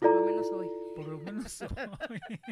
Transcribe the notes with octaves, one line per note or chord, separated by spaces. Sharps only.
E4 F4 A4 D5 A#5